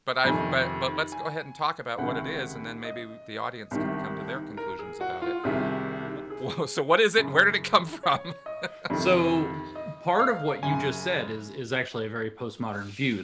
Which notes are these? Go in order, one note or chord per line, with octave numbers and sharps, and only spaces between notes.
F2 C3 D#3 G#5
G#5
C#2 C3 D#3 F#5
D#5
C2 C3 D#3
A#4
G#4
F#4
F4
C2 C3 D#3 G#4
G#4
F#2 C#3
C#5
D#5
F2 C3 D#3
D#5
F5
F#2 C#3 G#5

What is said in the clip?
But I've but but let's go ahead and talk about what it is, and then maybe the audience can come to their conclusions about it. So what is it? Where did it come from? so part of what you just said is is actually a very postmodern view.